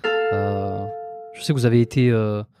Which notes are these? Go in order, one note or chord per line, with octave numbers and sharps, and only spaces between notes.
A4 F5